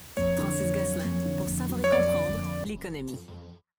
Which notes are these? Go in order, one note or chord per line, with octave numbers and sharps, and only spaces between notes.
F2 C#5
D3
F2
F#3
F2
D3
F2
F#3
C#5
F2 D5
D3
F2